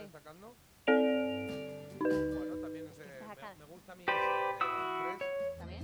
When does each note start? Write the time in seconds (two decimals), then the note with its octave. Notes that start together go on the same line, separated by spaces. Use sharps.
0.87 C4 A4 D5 D7 F7
2.01 D#4 B4
4.08 G4 B4 C5 D5
4.61 E4 F#4 D#6 E6
5.21 C#5